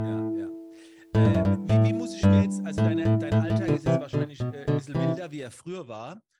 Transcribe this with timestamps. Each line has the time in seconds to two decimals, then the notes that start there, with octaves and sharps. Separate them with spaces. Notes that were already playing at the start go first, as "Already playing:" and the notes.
Already playing: A2
1.15 A2
1.25 G2
1.34 F#2
1.45 G2
1.69 A2
2.23 G2
2.78 A2
3.05 A2
3.32 A2
3.50 A2
3.68 B2 D3
3.86 C3 E3
4.13 B2 D3
4.40 B2
4.68 B2 D3
4.95 C3 E3